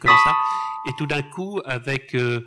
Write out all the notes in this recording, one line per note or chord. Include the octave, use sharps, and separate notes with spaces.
A5 B5 C#6 D#6 A6 B6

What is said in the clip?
comme ça. Et tout d'un coup, avec